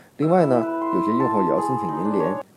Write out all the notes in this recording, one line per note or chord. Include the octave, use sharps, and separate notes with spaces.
E5
E4
B4
C6
A5
G#4
D#4
D4
C#5